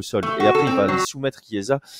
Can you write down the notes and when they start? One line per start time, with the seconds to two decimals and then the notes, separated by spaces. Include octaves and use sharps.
0.23 A3
0.40 F#4
0.55 A4
0.67 C4
0.88 F#3